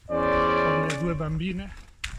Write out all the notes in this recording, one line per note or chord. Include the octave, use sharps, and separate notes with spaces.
E2 C#4 C5 D5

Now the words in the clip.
con due bambine,